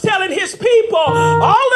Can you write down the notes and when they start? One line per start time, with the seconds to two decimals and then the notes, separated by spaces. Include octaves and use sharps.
1.07 G2 D#3 A#4